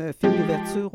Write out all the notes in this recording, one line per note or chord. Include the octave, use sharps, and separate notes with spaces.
F3 G#3 G4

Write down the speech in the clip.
euh, film d'ouverture